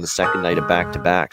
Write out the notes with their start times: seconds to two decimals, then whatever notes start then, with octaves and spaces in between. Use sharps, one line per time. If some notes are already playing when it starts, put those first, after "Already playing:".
0.22 A#4 C5 G#5 A5 C#6 D#6 F#6
0.51 A#2 D3 G#3
0.78 C2 F2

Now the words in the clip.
the second night of back-to-back.